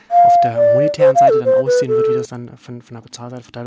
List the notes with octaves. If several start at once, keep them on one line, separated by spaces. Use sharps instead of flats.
F5
D5
C5
F5
A4
C5
B4
A4